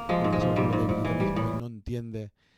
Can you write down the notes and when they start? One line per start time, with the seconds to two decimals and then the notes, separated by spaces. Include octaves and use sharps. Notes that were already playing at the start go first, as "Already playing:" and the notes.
Already playing: A#3
0.09 F3 G#3
0.24 G#2
0.33 G#3
0.41 F3
0.56 G#2 G3
0.73 G#2
0.89 G#2
1.05 E3
1.20 G3
1.36 A2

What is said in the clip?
y, el caso, por ejemplo, del Bilito mismo, él no entiende